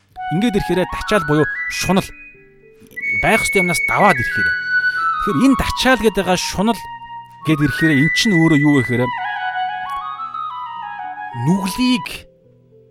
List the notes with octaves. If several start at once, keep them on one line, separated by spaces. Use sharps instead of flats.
F#5
G#5
A#5
C#6
F#6
E6
F#6
G#6
B6
D#7
B6
C#7
B6
G#6
F#6
E6
D#6
C#6
B5
C#6
B5
A#5
A#5
C#6
D#6
G#6
F#6
A#6
B6
B5
A#5
F#5
G#5
F#5
F#5
G#5
C#6
D#6
E6
D#6
B5
A#5
G#5
F#5
G#5
A#5
B5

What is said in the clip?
Ингээд ирэхээр тачаал буюу шунал байх ёстой юмнаас даваад ирэхээр. Тэгэхээр энэ дачаал гэдэг байгаа шунал гэд ирэхээр эн чинь өөрөө юу вэ гэхээр нүглийг